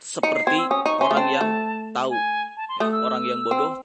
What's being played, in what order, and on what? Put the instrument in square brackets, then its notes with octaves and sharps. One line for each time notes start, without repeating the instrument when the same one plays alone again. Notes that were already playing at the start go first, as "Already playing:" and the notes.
[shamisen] D#4 [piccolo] C#7
[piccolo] C7
[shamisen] C4 [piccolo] G#6
[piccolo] E6
[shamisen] C#4 [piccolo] D#6
[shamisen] D#4 [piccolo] C#6
[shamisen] C#4 [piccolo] C6
[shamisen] A3
[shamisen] C4 [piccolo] A5
[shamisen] A3
[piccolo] G#5
A5
C6
[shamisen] A3 [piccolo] D#6
[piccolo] E6
[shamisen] C4